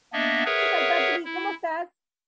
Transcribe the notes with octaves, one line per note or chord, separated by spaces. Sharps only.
A#3 B3 D4 D#5 E5
G#4 A#4 B4 C#5 E5 F#5
E4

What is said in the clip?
¿Qué tal, Patri? ¿Cómo estás?